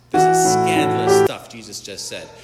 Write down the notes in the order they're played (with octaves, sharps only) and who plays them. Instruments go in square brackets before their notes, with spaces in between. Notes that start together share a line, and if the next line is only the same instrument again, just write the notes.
[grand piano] E3 F#4
A2
A2
A2 G4